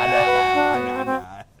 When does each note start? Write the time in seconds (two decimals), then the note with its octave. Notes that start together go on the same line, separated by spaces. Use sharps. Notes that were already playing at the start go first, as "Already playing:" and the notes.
Already playing: F#4
0.12 D5
0.26 B4
0.54 D4
0.75 B3
0.96 C4
1.06 C4